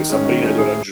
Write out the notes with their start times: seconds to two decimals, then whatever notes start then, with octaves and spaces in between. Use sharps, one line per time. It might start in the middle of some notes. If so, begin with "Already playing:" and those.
Already playing: D#3
0.10 G#3 C#4
0.25 D#3 F#4
0.42 G#3 C#4
0.58 A2 G#4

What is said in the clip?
Sabrina di Orange